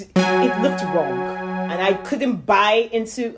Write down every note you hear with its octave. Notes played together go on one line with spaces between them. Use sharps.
F#3 G#5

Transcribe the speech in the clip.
it, it looked wrong, and I couldn't buy into.